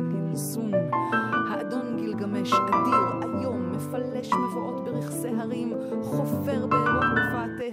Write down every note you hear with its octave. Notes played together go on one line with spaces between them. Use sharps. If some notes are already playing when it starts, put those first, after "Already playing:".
Already playing: B3
G3
D3
B3
B2 D5
E4 A5 C6
A3 E6 G6
E3 D6 F#6
D4
B3
E3
A2
B3
G3 C6 E6
E4 B5 D6
C4 C6 E6
E3
G2
B3
D3
C4
A3
F#3 B5 D6
E4
C4
D3
E4
A3
E3
C4
A3
D3
G2
A3
D3 C6 E6
D6 F#6
E2
E6 G6
A3 F#6 A6
E3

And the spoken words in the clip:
ננסון. האדון גילגמש, אדיר, היום, מפלש מבואות ברכסי הרים, חופר בארות בפאתי